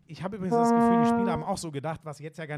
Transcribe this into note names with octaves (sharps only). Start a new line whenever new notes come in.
A#3